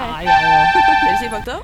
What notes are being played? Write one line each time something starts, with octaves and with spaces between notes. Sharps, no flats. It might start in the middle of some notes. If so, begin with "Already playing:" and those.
G5 A5